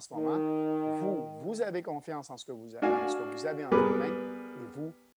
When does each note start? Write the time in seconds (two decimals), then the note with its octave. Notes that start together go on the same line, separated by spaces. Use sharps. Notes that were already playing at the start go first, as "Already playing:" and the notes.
0.14 D#3
2.82 D4 F#4 F5 G#5
3.71 G3 B3 G#4 A#4 B4 D6